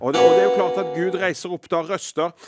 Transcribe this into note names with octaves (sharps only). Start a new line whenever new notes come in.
A#3 C#4 F#4 B4 C#5